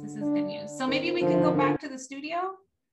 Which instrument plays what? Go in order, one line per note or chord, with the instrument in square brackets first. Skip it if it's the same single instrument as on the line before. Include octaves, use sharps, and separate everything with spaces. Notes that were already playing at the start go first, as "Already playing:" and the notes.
Already playing: [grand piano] D3
[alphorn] D4
[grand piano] D#3 [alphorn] C4
[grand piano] D3 [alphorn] F3
[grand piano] D#3
D3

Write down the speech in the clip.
This is good news. So maybe we can go back to the studio